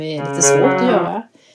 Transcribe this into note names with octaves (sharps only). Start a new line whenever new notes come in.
C#3
C#3
F#3
F3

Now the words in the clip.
är lite svårt att göra.